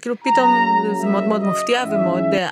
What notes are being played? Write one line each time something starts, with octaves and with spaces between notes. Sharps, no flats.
C#3 F#3 A#3 A#5
E5
D#5
G#2 E3 G#3 C#4 E5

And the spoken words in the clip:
כאילו פתאום, זה- זה מאוד מאוד מפתיע ומאוד אה,